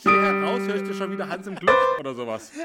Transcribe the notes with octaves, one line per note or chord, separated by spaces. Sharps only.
G3 D#6 D7
B4 C5 D6 A6